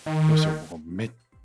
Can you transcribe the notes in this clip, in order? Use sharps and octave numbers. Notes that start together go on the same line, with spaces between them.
D#3